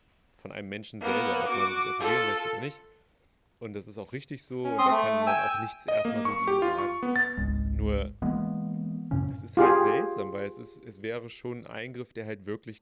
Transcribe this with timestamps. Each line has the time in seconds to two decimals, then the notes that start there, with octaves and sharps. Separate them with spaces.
1.01 A#3 B3
1.48 F#4 D6
2.00 F4 A4
4.64 C#4
4.78 C4 C6 D#6
4.91 A3
5.27 G5 G#5 E6
5.88 D#5
6.05 A#3
6.25 C#6
6.47 G4
6.62 F4
6.78 C#6
7.03 B3
7.16 A6
7.37 G#1 C#2 G#3
8.22 E3 G#3 A#3 B3
9.11 F#2 A#2 C#3 C#4
9.57 F4 G4 G#4